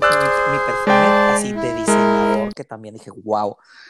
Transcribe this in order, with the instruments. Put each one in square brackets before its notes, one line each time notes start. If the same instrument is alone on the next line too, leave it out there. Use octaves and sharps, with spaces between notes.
[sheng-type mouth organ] G#4 C5 [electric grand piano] D5 E6 F#6
[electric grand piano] G#3 G5 [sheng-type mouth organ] C5 D5 A5
[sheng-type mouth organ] E4
[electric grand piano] G#3 [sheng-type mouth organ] E4 A#4